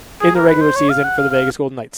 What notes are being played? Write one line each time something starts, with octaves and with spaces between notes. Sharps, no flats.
G#4
A#4
B4
C5
C#5
F5
F#5
F5
F5